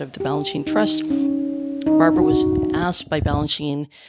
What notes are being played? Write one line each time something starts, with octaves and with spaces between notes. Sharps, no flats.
G4
D#4
C#4
D#4
F#4